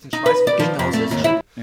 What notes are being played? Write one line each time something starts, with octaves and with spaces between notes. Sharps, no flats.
D#4
B4
D5
F3
F2
A3
D#2
E4